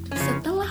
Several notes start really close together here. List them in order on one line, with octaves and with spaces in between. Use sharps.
C#4 F3 C#3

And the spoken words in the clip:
Setelah